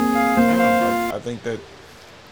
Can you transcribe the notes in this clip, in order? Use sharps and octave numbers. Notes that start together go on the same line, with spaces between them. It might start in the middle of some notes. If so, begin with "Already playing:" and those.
Already playing: A#3 C4 G#4
F5
A#3 C5
F5
F4